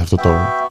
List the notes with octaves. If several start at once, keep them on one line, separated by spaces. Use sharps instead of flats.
B3 F#4 E5 G5